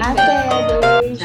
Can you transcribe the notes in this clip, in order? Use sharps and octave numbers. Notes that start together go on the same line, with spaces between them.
D4 G5
D#3 D#5
C3 F5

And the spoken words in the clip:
Até, beijo.